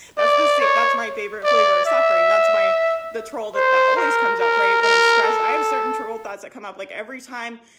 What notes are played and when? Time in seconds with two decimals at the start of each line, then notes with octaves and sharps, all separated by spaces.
0.18 D5
0.60 C#5
1.44 D5
1.86 E5
3.55 C5
3.96 A#4
4.40 A#4
4.82 A#4
5.23 A4